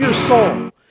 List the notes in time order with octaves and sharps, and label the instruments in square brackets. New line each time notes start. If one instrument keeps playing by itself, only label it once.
[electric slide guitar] D3
G#3
A#3
F#3